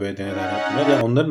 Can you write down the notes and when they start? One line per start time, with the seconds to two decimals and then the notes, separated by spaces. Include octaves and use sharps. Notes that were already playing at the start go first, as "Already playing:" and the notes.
0.21 C#4 D#4 F#5
0.68 C#4 G4 D#5 E5 F#6 A6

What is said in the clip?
böyle deneyler yapmıyorlar? Ya onların